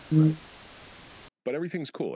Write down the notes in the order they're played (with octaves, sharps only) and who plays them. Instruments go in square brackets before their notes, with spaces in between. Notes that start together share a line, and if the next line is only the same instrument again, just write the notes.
[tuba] D#3